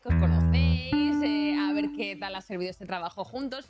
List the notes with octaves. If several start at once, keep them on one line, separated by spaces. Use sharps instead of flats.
E2
D4